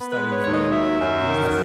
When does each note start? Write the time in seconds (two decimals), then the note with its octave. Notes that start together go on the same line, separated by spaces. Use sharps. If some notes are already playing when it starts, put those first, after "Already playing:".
Already playing: B3
0.10 B4
0.16 G#3
0.31 C#5
0.43 D#2 C#5
0.52 D#5
0.72 F#3 E5
1.00 F#2
1.28 D#3